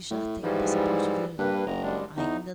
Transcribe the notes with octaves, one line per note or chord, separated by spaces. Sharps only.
A2
G#2 E3 F3 G3
G2 A#3 B4
F#1 A#5
G3 G#3 D4
E2 D#4